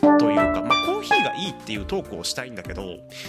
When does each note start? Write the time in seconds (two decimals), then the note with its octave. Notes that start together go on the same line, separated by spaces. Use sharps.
0.03 D4
0.37 E5
0.71 D6
1.11 G#5